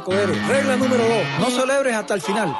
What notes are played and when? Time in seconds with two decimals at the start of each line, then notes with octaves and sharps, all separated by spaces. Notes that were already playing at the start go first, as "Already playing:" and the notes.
0.11 G#2
0.33 G#2
0.54 G#2
0.83 A2
0.99 B2
1.11 C#3
1.39 B3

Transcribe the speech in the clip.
Codere. Regla número 2, no celebres hasta el final.